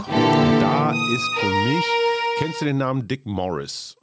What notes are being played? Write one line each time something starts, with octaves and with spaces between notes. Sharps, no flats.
A#2 D3 E3 G4 A4
D#6
A#4